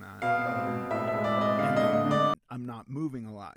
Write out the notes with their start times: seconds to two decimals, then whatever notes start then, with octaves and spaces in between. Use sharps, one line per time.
0.22 B2 F5
0.45 C4
0.67 B2
0.91 A2 E5
1.08 E5
1.14 G#3
1.24 D5
1.36 C4 D#5
1.59 D3 F5
1.76 D#5
1.82 A3
1.93 D#5
2.05 D3
2.11 D5